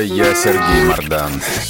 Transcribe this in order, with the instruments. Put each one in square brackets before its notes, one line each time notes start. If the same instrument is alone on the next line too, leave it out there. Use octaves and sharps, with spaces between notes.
[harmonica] F#3
[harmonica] F3 [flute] F4
[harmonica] F#3 [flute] F#4
[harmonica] G#3
F#3